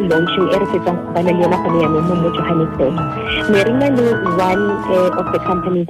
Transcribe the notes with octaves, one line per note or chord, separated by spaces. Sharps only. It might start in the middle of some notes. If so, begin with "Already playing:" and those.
Already playing: F#2 A3 E4
D#3 F#6
E6
F#2
C#6
A3 B5
A2
B3
A2
G#3 A5
G#5
A2
B5
B3 C#6
E1 D#6
D#6
D#3
D#6
A3
D#6
D#2 E6
D#6
E1
D#3
B1 E6
E6
A3
F#6
D#4 F#6
B2 G#6
B1
A3
A2 F#6
C#6
D#4
E6
A2 F#6
G#3 A5
B5
A2
D#6
D#4
E6
B1 D#6
E3 D#6